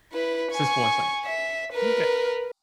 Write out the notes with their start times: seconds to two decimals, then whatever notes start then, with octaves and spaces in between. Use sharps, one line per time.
0.12 E4 B4
0.52 G#5 C#6
1.25 E5
1.73 A#4 B4